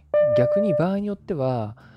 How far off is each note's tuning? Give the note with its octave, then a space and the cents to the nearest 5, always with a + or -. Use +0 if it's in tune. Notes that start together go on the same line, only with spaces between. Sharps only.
D5 +25